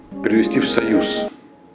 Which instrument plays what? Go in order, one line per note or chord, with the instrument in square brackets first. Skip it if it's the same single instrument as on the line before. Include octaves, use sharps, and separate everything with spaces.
[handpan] G3 [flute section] C#4
[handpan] G#3
[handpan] G#3 [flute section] F4
[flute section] G#4
[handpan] C#4
[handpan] C4 [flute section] A#4
[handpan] G#3
A#3
[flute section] D#5 G5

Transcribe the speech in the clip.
перевести в союз.